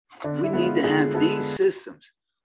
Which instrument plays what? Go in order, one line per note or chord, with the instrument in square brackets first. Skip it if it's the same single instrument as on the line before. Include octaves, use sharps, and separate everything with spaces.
[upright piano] D3 D4
E4
G#3 B3
F4
D3 G#4
G#3 B3 A4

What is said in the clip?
we need to have these systems.